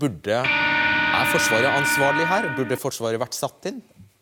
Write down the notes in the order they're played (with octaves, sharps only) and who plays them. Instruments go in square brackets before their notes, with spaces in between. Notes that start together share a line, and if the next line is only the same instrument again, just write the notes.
[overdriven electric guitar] D4 D#4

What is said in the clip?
Burde er Forsvaret ansvarlig her? Burde Forsvaret vært satt inn?